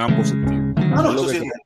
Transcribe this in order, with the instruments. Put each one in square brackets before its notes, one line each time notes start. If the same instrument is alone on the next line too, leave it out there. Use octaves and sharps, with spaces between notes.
[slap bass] C#3 G#3 [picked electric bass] E3 A3
[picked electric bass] D1 C#4
[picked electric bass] D3 A3 [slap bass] D#3 F#3
[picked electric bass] A1 D3 C4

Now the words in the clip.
ambos sentidos. Ah, no, eso sí.